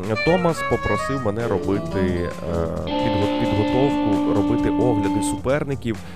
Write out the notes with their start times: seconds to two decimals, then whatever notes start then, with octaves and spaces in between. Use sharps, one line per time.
0.14 D5
0.28 A#4
0.40 E6
0.55 C#5
0.80 C#5
0.97 D#5
1.39 F2
1.58 A#1
1.73 E3
1.91 G3
2.05 B2
2.17 C5
2.47 G#2
2.88 D4 C5